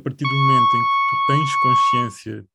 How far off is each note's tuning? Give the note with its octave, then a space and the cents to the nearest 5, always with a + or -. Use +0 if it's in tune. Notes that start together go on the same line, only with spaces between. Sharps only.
C#6 -5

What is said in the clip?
partir do momento em que tu tens consciência